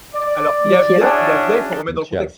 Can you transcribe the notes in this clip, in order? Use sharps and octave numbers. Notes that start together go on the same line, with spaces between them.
D5
C#4 D4 E4 F#4 G#4